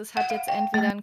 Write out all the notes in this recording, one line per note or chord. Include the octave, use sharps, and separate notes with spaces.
F#5
F5
G5
A3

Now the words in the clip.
es hat jetzt entweder ein